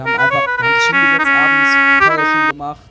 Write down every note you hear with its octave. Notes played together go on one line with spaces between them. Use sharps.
A#4
B4
C#5
B4
B4
A#4
C#4
D#4
C#4
G4
E4
D#4